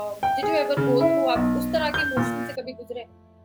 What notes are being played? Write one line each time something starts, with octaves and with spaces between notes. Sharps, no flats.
G5
G#4
C#3
E4
B1
G6
A#2